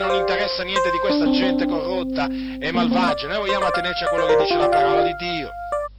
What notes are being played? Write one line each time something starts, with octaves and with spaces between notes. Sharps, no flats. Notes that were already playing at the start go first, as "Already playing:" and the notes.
Already playing: G4 D5 F5
C5
C5
D4
C4
C4
A#3
C4
F5
D5
C5
D5
F5
D5
C5
A#4
G4
F4
D5
F5
D5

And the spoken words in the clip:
non interessa niente di questa gente corrotta e malvagia, noi vogliamo attenerci a quello che dice la parola di Dio.